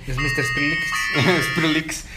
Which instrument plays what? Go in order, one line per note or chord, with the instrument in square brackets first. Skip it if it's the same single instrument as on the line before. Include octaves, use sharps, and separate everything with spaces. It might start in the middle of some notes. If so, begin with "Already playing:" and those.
[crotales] C#6 D#6 A#6 C7 E7 F7
A#6 C7 C#7 G7
C#6 D#6 A6 B6 D7
C#6 D#6 F6 C7 C#7 F7